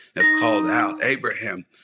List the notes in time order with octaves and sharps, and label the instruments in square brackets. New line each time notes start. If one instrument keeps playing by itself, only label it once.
[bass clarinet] D#4 [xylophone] A#6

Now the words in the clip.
have called out. Abraham